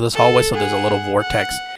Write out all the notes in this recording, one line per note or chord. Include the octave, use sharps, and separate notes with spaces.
A4
G#4 F#5
F#5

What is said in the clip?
this hallway. So there's a little vortex.